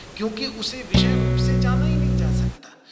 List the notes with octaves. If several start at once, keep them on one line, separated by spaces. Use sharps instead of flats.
B1 F#3